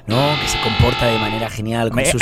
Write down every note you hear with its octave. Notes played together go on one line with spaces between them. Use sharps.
G4 A4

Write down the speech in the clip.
¿no? Que se comporta de manera genial con A, sus...